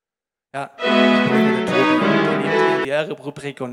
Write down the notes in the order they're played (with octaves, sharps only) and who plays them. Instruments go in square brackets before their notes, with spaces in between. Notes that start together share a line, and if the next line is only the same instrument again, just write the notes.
[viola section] G#3 B3 F#4 B4 D#5 E5
F#3 A3 A4
D#4 B4 C#5
D3 D#3 G3 G#3 C#4 E4
E3 E4 F#4 A4